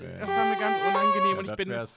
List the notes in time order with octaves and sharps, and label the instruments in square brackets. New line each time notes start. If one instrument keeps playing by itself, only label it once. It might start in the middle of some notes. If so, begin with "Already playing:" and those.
[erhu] G4
G4
C#5